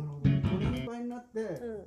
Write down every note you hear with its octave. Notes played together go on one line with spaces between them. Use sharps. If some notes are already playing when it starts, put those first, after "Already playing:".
C#3 F#3 G#3 A3
F#2 A2 D#3 G3
F1 A#1 C3 D#3
C3